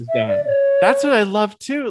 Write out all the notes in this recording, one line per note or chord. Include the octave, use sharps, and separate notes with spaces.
E5
D5
C#5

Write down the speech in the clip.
done. That's what I love too.